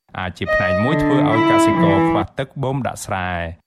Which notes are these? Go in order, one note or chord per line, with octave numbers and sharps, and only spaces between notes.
D#5
D3
E4
E3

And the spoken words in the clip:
អាចជាផ្នែកមួយធ្វើឲ្យកសិករខ្វះទឹកបូមដាក់ស្រែ